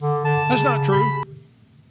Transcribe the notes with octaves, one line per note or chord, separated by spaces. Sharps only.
D3
D3 A5
C#3
B5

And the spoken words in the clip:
that's not true.